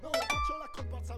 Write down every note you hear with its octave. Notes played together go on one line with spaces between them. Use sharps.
E5
A5
D6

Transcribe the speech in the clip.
non faccio la comparsa